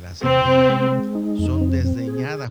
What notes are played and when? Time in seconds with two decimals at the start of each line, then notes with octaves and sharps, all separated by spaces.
0.23 C3 C4
0.45 C3
0.69 G#3
0.92 G#3
1.15 D#4
1.39 F2
1.61 C4
1.84 C4
2.07 G#4